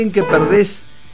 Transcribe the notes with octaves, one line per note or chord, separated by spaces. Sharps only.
B4
E2 C3 E3 A3 A4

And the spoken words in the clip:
en que perdés